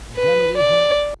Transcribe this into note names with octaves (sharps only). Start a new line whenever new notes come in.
B4
D5